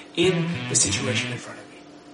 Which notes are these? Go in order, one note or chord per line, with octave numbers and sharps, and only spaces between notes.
E3
B2
G2
B2
A2
B2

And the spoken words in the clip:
in the situation in front of me.